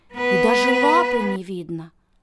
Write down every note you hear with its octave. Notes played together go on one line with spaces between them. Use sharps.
B3 B4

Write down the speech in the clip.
и даже лапы не видно».